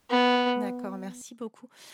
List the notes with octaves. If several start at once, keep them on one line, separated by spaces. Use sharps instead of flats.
B3